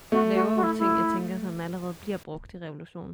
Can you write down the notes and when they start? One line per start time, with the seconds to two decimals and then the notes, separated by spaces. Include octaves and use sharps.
0.12 A3 F#4
0.33 F#4
0.55 F#4
0.62 E4
0.78 E4